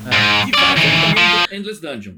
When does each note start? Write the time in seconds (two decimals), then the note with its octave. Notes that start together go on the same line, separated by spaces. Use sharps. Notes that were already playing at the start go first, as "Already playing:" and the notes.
0.13 G#2
0.54 C#4 D5
0.77 D#3 E3
1.17 F3